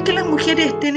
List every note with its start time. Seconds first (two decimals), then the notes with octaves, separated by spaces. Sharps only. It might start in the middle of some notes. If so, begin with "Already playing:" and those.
Already playing: G#2 E3 F#4
0.09 A4
0.24 G#4
0.40 A4
0.56 G#4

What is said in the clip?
que las mujeres estén